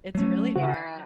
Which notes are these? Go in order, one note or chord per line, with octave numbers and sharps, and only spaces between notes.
F#3 A3 C#4
C#3 F#4